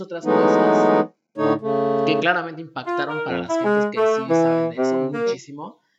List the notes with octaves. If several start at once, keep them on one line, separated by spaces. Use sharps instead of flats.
E3 F#3 G#3 A3 B3 D#4
A2 D3 A3 D#4 C#5
C#3 A3
F4
A#4
F2
E4
G#3
A3
E3
C3
A#3